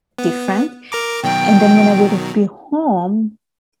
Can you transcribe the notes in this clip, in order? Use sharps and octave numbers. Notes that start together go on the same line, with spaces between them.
B3
A#4 A#5 D6
B2 D#3 F#3 G5